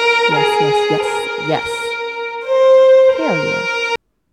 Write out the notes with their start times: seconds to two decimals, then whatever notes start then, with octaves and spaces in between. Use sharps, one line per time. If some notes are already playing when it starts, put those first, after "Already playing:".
Already playing: A#4
0.34 G#4
1.04 A#4
2.44 C5
3.14 A#4